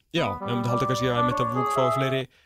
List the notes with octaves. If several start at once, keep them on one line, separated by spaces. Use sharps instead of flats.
B3
G3
D5
D4
C#5
G#4
E5
E5